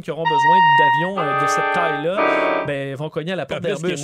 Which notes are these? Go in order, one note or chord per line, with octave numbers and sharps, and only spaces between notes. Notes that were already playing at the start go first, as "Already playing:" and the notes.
A#5
D4 G#4 A4 D#5 G5
F#2 D3 D#4 E4 G4 C#5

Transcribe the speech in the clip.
qui auront besoin d'avions euh, de cette taille-là, ben, vont cogner à la porte d'Airbus.